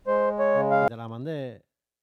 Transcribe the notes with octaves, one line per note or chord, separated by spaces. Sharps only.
G#3 C5
C#5
C#3
F5